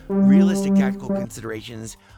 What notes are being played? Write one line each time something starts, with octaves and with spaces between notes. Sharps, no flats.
G3
G3